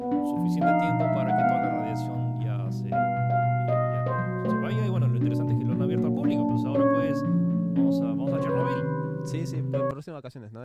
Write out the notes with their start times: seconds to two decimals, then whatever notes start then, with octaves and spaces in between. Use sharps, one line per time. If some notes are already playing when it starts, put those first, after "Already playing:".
Already playing: B3
0.11 D4
0.36 F3
0.61 D#4 F5
0.88 B2
1.00 E5
1.12 G#3
1.28 F#5
1.38 B3 F5
1.63 D#4
1.89 B2
2.14 B2
2.40 B2
2.66 G3
2.92 B3 F5
3.17 B2
3.30 F5
3.42 B2
3.68 B2 D#5
3.94 B2
4.06 C5
4.19 F#3
4.45 A3 C5
4.70 B2
4.96 B2
5.21 D4
5.47 A#2
5.72 F#3
5.97 A#3
6.24 D4
6.49 A#2
6.75 C#4 C#5
7.00 D3
7.25 F3
7.50 A3
7.76 C#4
8.02 D3
8.27 C3 C#5
8.38 C5
8.49 C3 B4
8.60 C5
8.78 D#3
9.04 F#3
9.30 C3
9.54 C3
9.74 C#5